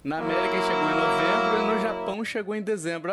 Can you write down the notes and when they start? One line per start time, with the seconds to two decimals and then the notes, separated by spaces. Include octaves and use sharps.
0.19 F#3 A#3 E4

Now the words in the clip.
Na América chegou em novembro e no Japão chegou em dezembro.